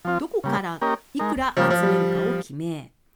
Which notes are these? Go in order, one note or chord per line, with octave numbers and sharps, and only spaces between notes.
F3 C4 F4
C#3 G3 A#3
A#3 C#4 G4 A#4 D#5
G#3 D#4 A#4
C#3 F3 G3 A#3
F3
G3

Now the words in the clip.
どこからいくら集めるかを決め